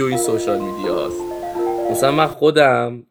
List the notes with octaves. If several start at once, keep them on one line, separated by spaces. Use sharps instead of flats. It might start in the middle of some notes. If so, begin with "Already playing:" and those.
F4 A#4 F5
D#5
D#5
F5
C6
C6
D4 F4 A4 C5 A#5
A5
D#5
F5
F4 A#4 A5
G5
D5
F5
D#5
F5
D#5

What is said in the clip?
و این سوشال میدیا هاست. مثلا من خودم